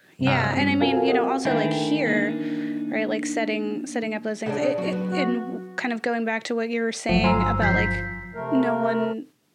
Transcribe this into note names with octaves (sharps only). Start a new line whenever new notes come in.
G2 C3
G2 G3 C4
F4 F#4 A4 A#4 F5 G#5
C4 G4 D#5 F#5
D#3 E3 A3 D4 G5
A#3 D4 D#4
C#3 C#4 D4 G#4 D#5 F#5
G#4
F#3 C4 F#4
B3
F#4
G1 F3 F#3 F#5
C5 G#5 A#5 C6 E6
F#2 F3 G6 B6 C7
C3 A3 A#4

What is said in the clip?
Yeah, and I mean, you know, also like here, right? Like setting setting up those things, it, it, and kind of going back to what you were saying about like no one